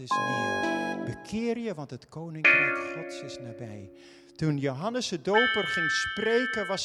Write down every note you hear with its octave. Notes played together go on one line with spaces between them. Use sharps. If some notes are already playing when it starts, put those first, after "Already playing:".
G1 G#5 C6
E4
C#4 D4 F4 D#5
E6 G6 A6 C#7 F#7 G7